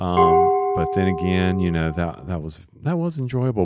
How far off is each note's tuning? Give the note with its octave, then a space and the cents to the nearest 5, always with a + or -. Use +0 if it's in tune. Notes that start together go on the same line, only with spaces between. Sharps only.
G4 +30 F#5 +0 C6 +0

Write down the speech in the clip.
Um, but then again, you know that that was that was enjoyable.